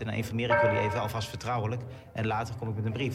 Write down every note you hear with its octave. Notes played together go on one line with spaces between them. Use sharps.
D5 A5 A#5 E6 G6 C#7